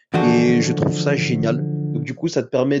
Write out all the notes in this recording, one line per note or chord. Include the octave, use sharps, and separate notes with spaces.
D3 E3 F3 G#3 D4 F#4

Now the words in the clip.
Et je trouve ça génial. Donc du coup, ça te permet